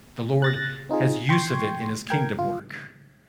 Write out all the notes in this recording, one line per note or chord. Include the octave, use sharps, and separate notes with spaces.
F#6 A6 A#6
C4 D#4 F4 G#4
G5 C6 C#6 G#6
A#4 G5 G#6
F4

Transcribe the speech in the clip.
The Lord has use of it in his kingdom work.